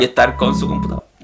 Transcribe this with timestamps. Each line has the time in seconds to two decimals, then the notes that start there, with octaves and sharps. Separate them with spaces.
0.18 C#2 B5
0.42 C3 F3 G#3
0.66 C#2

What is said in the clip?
Y estar con su computadora,